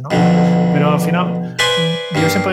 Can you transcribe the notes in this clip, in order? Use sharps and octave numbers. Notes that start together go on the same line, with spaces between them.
B1 F2 D3
B4 C5 D5 E5 G#5 C6
G2 A#3